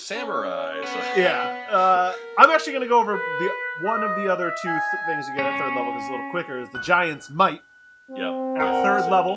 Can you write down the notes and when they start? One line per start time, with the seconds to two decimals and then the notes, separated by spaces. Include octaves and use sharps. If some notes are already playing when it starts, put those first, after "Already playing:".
0.15 C#4
0.83 B3
1.90 A#4
3.13 B4
3.85 D#5
4.40 E5
4.66 G#5
5.39 C#4
6.75 F#6
8.11 C4
8.60 A#4 F#5